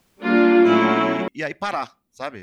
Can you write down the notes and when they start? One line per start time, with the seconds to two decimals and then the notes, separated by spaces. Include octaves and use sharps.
0.21 G3 A#3 D4 F4
0.66 F#3 A3 C#4 E4